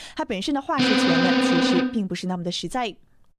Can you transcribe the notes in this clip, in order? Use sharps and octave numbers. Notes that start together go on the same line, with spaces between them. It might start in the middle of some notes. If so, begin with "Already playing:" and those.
B3 C4